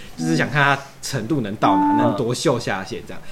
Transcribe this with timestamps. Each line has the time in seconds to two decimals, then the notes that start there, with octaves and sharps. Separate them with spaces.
0.18 B3
1.62 D4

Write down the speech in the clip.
就是想看他程度能到哪，能多秀下限这样。